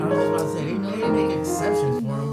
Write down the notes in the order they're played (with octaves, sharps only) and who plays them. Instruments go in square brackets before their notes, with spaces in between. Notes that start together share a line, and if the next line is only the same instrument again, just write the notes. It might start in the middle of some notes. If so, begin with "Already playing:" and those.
Already playing: [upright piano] G#2 F3
C#5
A#4
F2 D#3 A#4
F4
G#4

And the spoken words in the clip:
I was just about to say You they may they make make- exceptions for him,